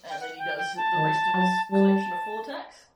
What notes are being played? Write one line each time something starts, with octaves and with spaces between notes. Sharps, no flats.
G5
F#5
G5
G5
A5
D#3
F#3
G3 A5